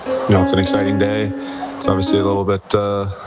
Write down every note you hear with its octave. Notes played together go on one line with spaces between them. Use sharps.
C4
C#4
C#4
D4
C#4
C#4
D#4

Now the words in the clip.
you know, it's an exciting day. It's obviously a little bit uh,